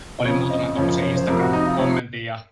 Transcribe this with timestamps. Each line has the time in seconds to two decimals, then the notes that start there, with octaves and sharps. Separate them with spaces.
0.25 F2 C#3 F3 C#5
0.50 D#5
0.76 F#2 C#3 F3 C#5
1.02 C#5
1.17 C5
1.27 F2 C3 F3 A#4
1.40 F#4
1.53 D#4
1.66 F4
1.79 C3 F3 C#5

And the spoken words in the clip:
oli muutaman tuommoisen Instagram-kommentin ja